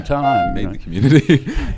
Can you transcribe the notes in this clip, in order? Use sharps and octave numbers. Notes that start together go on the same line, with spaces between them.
F5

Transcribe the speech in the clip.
time. Made You the community.